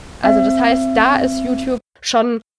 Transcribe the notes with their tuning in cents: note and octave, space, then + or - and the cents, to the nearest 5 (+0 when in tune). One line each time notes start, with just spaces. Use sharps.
C4 +0 E5 +35